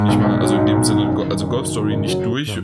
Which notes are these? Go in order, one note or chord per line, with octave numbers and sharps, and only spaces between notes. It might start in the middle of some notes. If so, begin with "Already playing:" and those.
Already playing: G#2
B1
B1
F#3
D#4
B1
D#4
F#2
D#3
F#1
D#3
D#3
F#1
F#3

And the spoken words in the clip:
nicht mal, also in dem Sinne, also Golf Story nicht durch Ja.